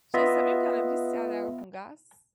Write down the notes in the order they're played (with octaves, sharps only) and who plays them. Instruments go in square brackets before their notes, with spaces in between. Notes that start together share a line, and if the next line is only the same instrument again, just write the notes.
[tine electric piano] B3 F4 D#5 E5